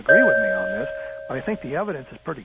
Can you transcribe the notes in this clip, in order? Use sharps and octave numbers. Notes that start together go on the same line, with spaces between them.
C#5 D#5 G6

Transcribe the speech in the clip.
agree with me on this, I think the evidence is pretty